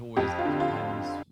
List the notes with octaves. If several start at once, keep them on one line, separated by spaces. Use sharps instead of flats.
F2 G4
F4
D3
F4